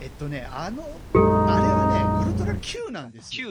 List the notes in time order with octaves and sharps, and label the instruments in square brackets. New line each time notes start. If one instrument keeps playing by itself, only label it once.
[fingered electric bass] A#1 F#2 G#3 [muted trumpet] D#4 [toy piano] G4 A4